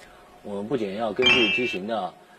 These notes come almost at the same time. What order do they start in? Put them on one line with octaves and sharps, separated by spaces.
D7 G7 E7 F7